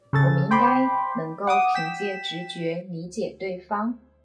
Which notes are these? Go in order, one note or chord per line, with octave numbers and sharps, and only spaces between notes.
C#3 A4 A6
C5 G5 B5 C6 D6
F#5 D6 D#6
G5 B6 E7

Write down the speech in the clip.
我们应该能够凭借直觉理解对方。